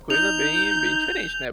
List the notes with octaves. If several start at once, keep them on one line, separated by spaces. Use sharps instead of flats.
D#4 G6 F7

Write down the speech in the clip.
coisa bem, bem diferente, né?